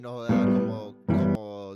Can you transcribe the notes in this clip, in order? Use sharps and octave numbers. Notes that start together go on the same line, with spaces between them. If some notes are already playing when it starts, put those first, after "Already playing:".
A2 G3 B3
F#2 E3 G3 B3 E4